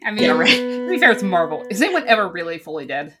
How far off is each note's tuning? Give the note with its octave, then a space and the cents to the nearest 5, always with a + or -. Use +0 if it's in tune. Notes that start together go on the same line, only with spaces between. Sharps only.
B3 +5